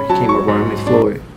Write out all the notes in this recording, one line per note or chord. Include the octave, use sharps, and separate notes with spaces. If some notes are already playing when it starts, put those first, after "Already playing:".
Already playing: C#4 B5
F#3 A5
C#6
G#2
D4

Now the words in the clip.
He came up right underneath Floyd,